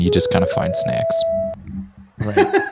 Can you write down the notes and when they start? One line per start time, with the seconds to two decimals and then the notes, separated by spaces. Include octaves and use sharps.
0.05 G#4
0.16 B4
0.44 C#5
0.53 E5
0.61 C#5
0.73 E5